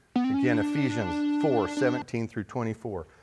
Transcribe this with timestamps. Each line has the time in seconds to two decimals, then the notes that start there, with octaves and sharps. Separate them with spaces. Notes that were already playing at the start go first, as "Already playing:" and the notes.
0.16 B3
0.24 C4
0.34 C#4
0.44 D4
1.77 D4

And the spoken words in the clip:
Again, Ephesians 4 17 through 24.